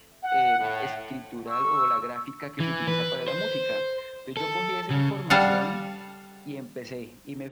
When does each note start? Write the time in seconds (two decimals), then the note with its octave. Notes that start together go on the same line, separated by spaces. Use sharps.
0.24 F#5
0.60 A2
1.47 C#6 E6
2.60 E3
2.88 B4
3.28 C5
4.37 A4
4.91 C#3
5.30 G3 A4 F5 F#5